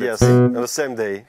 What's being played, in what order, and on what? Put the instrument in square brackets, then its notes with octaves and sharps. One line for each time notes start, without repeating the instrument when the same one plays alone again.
[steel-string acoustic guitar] B2